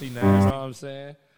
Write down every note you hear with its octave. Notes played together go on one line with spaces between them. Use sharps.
G2